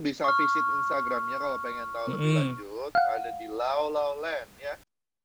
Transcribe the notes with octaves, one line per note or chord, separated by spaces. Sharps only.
C#6 F6
F5 F#5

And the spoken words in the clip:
bisa visit Instagramnya kalau pengen tahu lebih mm. lanjut, ada di Lau Lau Land ya.